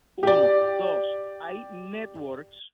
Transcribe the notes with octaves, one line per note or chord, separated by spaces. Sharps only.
G4 D5